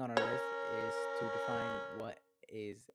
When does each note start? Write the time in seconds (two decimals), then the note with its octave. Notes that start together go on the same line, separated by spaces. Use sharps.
0.17 C#4 A#4 C#5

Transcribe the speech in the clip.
on our list is to define what is